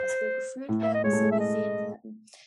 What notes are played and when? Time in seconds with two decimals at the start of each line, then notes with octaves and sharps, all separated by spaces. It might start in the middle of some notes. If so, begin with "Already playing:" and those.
Already playing: C5
0.69 A2
0.83 E5
0.94 D#5
1.04 G#3 C#5
1.13 A3
1.22 G#3
1.31 E5
1.40 D#5